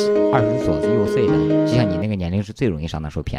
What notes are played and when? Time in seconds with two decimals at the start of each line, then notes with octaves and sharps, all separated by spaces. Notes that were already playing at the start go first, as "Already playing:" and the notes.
Already playing: G#3
0.15 D#4
0.38 D#4
0.61 D#4
0.83 G#3
1.06 G#3
1.28 D#3
1.50 D#4
1.72 D#4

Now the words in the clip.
二十左右岁的，就像你那个年龄是最容易上当受骗。